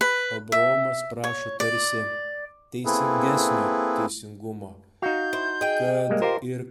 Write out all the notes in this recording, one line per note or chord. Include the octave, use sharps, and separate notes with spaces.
B4
E5
C#5
D5
A#3 C4 E4 G#4 A4 B4
D#4 F#4 F5 G6
E4 C5
G#4 D#5 G5
G3 G#3 A#3
F4 G4 A#4 C5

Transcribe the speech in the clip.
Abromas prašo tarsi teisingesnio teisingumo, kad ir